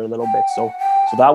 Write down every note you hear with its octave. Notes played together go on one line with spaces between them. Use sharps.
G5
F#5
G5
A5